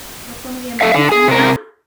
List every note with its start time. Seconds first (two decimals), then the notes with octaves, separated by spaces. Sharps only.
0.81 A4 E5 F5
0.95 D3
1.12 G#4
1.28 C3 A#4